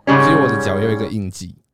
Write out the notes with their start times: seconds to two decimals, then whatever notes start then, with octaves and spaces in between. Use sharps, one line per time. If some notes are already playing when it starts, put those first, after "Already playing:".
0.07 G#2 C#3 G3 C#4